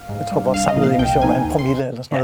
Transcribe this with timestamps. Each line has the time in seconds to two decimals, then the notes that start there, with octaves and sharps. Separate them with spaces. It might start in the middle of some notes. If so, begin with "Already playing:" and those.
Already playing: F5
0.09 G#2
0.32 G3 D4
0.54 C2 F5
0.69 D#5
0.76 A#2 F3 A#3 D#4
0.84 F5
0.99 C2 G5
1.21 A#2 F3 A#3 D#4 G#5
1.44 D#2
1.59 C6